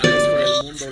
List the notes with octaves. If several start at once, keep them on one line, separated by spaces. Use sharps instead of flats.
D5